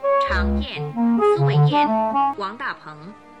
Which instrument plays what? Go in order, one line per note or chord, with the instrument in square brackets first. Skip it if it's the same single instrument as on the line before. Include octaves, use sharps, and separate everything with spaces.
[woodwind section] C#5
C#2
D3
A#3
G#4
C#3
D3
D4
A3
C#4